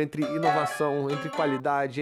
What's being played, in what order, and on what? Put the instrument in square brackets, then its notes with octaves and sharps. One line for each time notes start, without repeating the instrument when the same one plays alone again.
[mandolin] D5 F6
C#4 F#4 E5
D5 G#5
C4 C#5
C4 D4